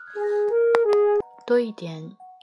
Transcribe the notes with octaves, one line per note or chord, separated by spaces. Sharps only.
G#4
A#4
G#4